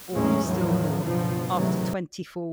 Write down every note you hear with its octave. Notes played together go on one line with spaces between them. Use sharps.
E2 A2 F#3 G#3 C#4
E2 A2 D#3 F3 F#3
C#2 G2 B2 F3
D2 G#2 C3 D#3 E3 F#3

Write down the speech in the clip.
or stillborn after 24